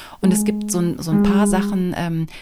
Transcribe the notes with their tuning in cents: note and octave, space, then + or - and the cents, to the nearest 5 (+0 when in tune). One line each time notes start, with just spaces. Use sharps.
G#3 +15
G#3 -35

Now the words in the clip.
Und es gibt so ein, so ein paar Sachen, ähm,